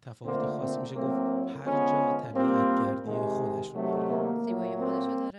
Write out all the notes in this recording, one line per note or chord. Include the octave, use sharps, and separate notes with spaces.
D3 F3 A3 A#3 C4
A#3 C4
A2 F#3 A3 A#3 C4
D3 F3 G#3 B3 C#4
A#2 G3 A#3 C4
C3 D#3 G#3
C3 D#3 F#3 A3
A#3
A#2 F#3 A3
A#3 C4